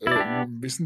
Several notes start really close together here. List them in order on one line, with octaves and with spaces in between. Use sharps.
E4 D5 D4 G4 B3